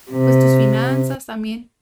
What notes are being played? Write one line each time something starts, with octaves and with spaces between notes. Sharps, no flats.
C3